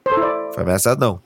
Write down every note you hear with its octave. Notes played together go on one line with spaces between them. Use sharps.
C5
A4
E4
D5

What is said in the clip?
Foi ameaçado, não.